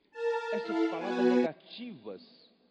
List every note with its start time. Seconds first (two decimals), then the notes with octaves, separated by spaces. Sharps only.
0.11 A#4 A5
0.61 E4 A4 F5
0.96 B3 F#4 B4 G#5